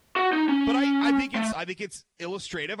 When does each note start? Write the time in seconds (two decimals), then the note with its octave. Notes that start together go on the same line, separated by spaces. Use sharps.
0.16 F#4
0.33 D#4
0.49 C#4
1.36 A3